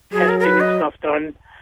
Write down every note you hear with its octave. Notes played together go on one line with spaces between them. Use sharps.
F#3 G#4
A#4
A#4
B4
D#5